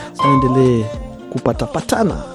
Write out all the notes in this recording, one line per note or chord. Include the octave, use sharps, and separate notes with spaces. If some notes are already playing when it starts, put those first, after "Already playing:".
C#5 C6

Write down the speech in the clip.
waendelee kupatapatana